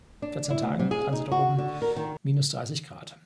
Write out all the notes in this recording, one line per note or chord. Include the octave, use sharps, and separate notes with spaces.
D4
E4
D2
C3
G#4
D#4
F#4
D3
A#4
D#3